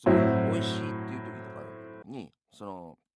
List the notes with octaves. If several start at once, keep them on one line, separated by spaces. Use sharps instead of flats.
A2 F#3 C4 E4